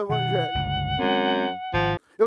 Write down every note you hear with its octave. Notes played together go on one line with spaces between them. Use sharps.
B2 D#3 F#5
G1 C#2 D3
F#2 G#3 C4
G#1 F3